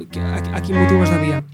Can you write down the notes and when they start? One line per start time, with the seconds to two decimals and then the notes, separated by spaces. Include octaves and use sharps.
0.12 F2
0.71 F#2 C#4
1.02 D#4